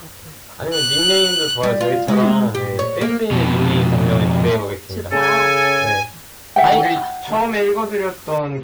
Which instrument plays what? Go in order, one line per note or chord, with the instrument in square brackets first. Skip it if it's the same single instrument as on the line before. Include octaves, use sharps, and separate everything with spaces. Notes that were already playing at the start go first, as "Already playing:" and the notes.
[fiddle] F#6
[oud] G3
F4
G#3
G4
C#5
A#3
[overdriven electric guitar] F2 B2
[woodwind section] C#3 A4 [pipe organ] G#5
[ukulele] E5 F#5 G5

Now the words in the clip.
같아요. 아니면 닉네임도 좋아요. 저희처럼 네, 센스 있는 닉네임 장면을 기대해 어, 보겠습니다. 좋다. 네. 아니, 우리 처음에 읽어드렸던